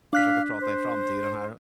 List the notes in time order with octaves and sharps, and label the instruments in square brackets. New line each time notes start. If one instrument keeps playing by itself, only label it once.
[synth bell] D4 F#6 B6 [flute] F5
[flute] C5